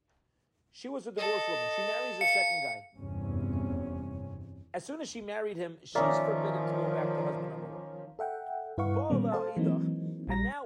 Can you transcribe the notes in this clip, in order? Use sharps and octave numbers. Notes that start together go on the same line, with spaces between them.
A4 D#5
F5 C#7
F1 E2 G2 C3 C#4
D#3 F3 A#3 C#4 D#4 D5 E5
A4 E5 F#5 G5
G2 E4 B4 F5 F#5 C#6
A#2 D#3 G3 A#3 B3 C#4
A4 C5 F5 A5
E3 F#3 G#3 A#3 C4 D#4
A#1 G3 A#5 A#6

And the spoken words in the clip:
she was a divorced woman. She marries the second guy. As soon as she married him, she's forbidden to go back to husband number one. And now,